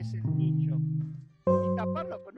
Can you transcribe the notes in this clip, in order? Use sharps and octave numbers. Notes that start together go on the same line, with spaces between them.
A2
C3 D#3
G2 F#3 C5